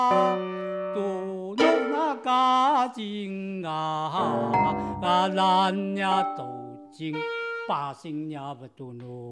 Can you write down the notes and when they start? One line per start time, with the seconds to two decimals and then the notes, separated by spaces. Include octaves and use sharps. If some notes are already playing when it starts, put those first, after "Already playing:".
0.11 F#3 D5
1.58 C4 A4 A#4 D5 B5
4.18 A#2 G3 A3
4.53 C#2 G2 F#5 A#5
5.04 D4
6.11 G4 G5 E6
7.14 A#4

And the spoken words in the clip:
出来，达拉盖金马拉维。布金拉嘎金嘎哈嘎兰呀，达瓦西巴霍呀鲁古，多诺那嘎金嘎啊，多诺那嘎金嘎嘎兰呀，都金巴星呀不多诺。